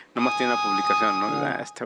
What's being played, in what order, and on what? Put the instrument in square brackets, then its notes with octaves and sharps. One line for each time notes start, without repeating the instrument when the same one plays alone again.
[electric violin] G#5 D#6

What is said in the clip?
nomás tiene una publicación, ¿no? Ah, este